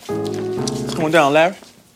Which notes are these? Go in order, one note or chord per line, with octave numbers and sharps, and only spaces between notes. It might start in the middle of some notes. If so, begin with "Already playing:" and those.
A1 A2 G#3 G#4
F#4
F#4
C#2 B2 A3 G#4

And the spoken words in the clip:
What's going down, Larry?